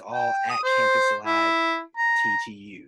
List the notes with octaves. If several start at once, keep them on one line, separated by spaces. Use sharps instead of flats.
G5
D#6
C5
E4
A#5